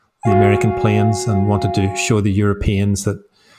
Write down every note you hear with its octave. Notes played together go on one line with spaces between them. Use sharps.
F#4 F5 G#5